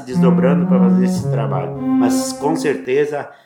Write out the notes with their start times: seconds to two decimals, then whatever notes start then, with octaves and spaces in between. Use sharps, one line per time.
0.12 F3
0.62 F#3
1.22 C#3
1.78 C4